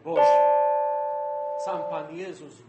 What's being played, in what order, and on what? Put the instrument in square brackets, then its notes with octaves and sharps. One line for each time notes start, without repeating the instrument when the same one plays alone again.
[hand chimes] C5 D5 A5